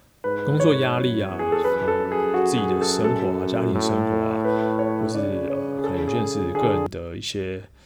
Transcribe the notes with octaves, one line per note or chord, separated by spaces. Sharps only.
G#2 B4
C#5
F#2
E2
G#4
A4
F#2 B4
A4
G#4
F#4
G#4
A4
A4
A2
B4
C#5
C#3 D5
C#5
G#4
A4
G#4
D3 G#4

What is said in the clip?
工作压力啊，呃，自己的生活啊，家庭生活啊，或是呃，可能有些人是个人的一些